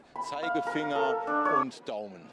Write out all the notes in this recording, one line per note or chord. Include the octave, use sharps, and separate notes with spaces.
B5
F5
A#4
A4
D4
C#5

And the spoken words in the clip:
Zeigefinger und Daumen.